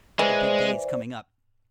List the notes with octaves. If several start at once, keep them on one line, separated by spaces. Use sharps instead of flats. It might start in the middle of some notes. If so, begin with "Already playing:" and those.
E3 G#3 C5 D5